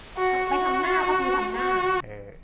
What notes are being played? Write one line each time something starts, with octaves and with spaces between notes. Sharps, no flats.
F#4
F#4
F#4